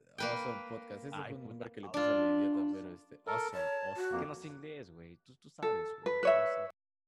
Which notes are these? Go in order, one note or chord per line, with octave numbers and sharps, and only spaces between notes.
A#3 B4 G5
D4 F4
A4 A#4
C#5 A5
F#4
F2 A#3
A4
B4
B4 C#5 E5